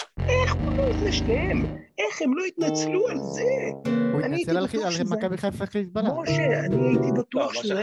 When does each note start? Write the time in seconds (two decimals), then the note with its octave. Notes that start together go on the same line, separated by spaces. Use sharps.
0.18 F1
0.59 G#1 D#2
2.61 D#3 A4
3.07 C#2
3.85 C#3 E3 A#3 C4
6.27 A#2 D3 E4 A#4 E5
6.70 C3 E4 F#4 G4 A#4
6.92 A#3 C#4 E4 F#4 B4